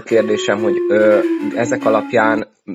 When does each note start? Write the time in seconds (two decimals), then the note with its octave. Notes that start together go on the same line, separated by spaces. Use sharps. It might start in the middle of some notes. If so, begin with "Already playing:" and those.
0.10 F4
0.17 F#4
0.57 F4
0.99 E4
1.10 F4
1.22 E4
1.39 D4
1.51 C#4
1.62 D4
1.80 C#4
2.22 D4